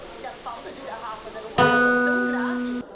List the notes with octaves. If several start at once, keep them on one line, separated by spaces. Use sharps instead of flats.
B3